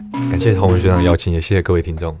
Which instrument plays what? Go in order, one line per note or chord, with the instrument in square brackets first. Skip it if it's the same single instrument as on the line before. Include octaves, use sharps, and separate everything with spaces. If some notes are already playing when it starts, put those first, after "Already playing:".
Already playing: [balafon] G#3
[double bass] B2 [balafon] C#4
[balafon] A#4
[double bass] A2
[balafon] F4
C#4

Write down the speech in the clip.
感谢洪文学长邀请，也谢谢各位听众。